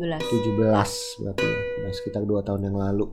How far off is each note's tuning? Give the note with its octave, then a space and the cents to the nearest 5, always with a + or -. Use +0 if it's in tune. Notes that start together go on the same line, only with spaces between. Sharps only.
B4 -25
B4 -20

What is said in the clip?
17. berarti ya, udah sekitar dua tahun yang lalu.